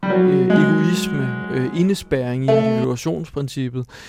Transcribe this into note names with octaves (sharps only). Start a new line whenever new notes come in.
G3
F#3
G#3
A3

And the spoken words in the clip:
øh, egoisme, øh, indespæring i individuationsprincippet,